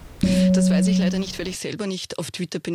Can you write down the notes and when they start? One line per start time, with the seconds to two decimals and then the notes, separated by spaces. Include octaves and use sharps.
0.23 F#3